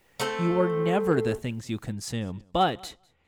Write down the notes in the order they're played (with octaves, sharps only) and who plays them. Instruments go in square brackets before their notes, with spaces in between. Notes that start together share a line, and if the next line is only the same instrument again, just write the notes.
[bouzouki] A3 C4 A4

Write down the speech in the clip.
You are never the things you consume, but